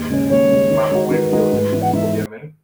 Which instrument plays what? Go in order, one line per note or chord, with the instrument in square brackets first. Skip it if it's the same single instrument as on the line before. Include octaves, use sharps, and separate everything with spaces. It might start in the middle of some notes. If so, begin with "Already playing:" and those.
Already playing: [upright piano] D#2
C#3 G#3 C#4
[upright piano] D#2 [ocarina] C#5
[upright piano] C#3 G#3 C#4
D#3
G#3 D#4 F#4
[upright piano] D#3 [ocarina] B4
[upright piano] G#3 D#4 F#4
G#2
E3 G#3 B3
[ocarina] F#5
[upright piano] G#2 [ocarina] E5